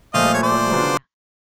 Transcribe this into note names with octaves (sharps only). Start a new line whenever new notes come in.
A#2 F3 A3 D#5 F5
C#5
C5 D5
C#3 F#3 B3 D4 F4